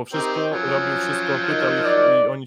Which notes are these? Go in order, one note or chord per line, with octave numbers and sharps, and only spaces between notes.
C4 D#4 G4 A#4
F3 F#3 C#4
D#3
D5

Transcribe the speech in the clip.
o wszystko, robił wszystko, pytał ich i oni